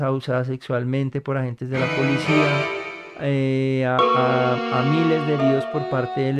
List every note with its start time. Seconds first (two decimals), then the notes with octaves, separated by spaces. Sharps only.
1.73 D3 E3 D#4 B4
2.25 E4 F4 G4 A4 D5 D#5
3.99 A#3 F#4 A4 B4 F5 C#6
5.39 A4 E5
5.73 F#4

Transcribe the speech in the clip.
abusadas sexualmente por agentes de la policía, eh, a, miles de heridos por parte del